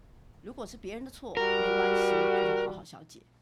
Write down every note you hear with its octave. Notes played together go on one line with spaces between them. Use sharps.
G3 F#4 A#4